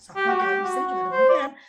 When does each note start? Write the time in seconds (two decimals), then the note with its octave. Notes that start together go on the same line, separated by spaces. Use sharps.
0.16 G4
0.28 F#4
0.40 G4
0.64 F#4
0.88 F#4
1.12 C5
1.29 D5